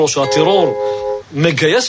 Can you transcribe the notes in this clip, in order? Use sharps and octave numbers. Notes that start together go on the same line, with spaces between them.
G#4 C5 G#5 B5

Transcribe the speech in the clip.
או שהטרור מגייס